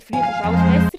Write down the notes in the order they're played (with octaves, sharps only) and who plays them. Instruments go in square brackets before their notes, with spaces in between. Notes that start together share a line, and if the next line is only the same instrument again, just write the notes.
[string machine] F5 [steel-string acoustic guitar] G#5
[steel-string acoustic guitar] F2 [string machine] G#3 C5